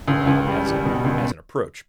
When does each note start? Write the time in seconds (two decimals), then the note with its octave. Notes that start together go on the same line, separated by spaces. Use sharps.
0.08 C#2
0.27 C#2
0.47 G3
0.66 G3
0.86 B2
1.04 C#2